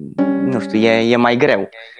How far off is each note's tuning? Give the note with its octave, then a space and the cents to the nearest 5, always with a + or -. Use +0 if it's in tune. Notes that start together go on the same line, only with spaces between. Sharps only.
G3 +0 C#4 +0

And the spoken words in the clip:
nu știu, e, e mai greu